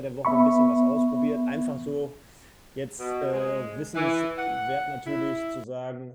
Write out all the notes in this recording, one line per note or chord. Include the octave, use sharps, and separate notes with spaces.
B3 E5 B5 C#6
B2
G#3
E3
F#5
E4